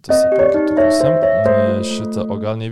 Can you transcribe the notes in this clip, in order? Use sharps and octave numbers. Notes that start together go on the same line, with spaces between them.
C4 D#5
G4
C#5
D5
D#4
C#5 E5
C5 E5
C#5 E5
A3 C5
F4
A3